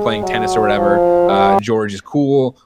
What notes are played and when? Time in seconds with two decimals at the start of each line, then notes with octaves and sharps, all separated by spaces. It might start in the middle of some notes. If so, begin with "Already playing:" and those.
Already playing: G#3
0.23 F#3
0.77 F3
1.29 G3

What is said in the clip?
playing tennis or whatever. Uh, George is cool.